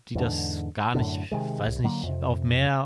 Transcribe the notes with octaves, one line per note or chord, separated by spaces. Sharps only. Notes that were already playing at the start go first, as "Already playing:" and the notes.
E2 G#2 D3
F#2 A2 D3
C3 D#3 G#3
C2
D3 F#3 A#3
F2 C3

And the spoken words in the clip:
die das gar nicht, weiß nicht, auf mehr